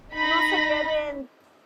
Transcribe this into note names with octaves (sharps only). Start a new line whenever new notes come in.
D#4 B5 A#6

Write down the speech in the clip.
no se queden